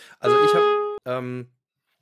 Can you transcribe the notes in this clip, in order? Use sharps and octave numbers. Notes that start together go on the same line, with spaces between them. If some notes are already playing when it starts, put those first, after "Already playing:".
G#4